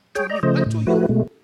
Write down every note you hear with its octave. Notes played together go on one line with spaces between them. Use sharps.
G#4 C#5 G5
D5 D#5 A#5
C#3 F3 A3 C5 D#5
A2
F3 A3 E4 F#4 B4
B2 G#3 A3